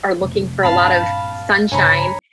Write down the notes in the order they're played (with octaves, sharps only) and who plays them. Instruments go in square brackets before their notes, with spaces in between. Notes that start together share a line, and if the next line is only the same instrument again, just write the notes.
[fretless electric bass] F1 C3
[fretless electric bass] A#1 G2 C4 [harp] F5 A5 B5
[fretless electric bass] G2 C#3 [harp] C#5 [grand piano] G#5 A#5 B5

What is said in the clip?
are looking for a lot of sunshine